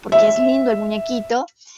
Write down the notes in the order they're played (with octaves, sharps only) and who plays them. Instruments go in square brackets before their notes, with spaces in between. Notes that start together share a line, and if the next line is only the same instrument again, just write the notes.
[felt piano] E5